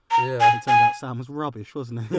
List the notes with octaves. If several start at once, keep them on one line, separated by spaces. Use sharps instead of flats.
A#5
G#5
G#5